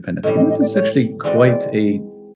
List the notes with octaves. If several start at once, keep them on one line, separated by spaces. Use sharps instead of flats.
A2 E3 G3 D#5
D#5
D#5
D5
C#5
E3 G#3 C4 D#4 F#4 D5
D#5
D5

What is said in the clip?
pandemic, and that is actually quite a